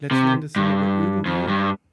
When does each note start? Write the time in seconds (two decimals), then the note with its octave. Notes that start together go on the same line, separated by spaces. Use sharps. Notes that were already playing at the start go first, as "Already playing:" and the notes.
0.11 C3
0.56 G2
1.26 F2
1.48 G2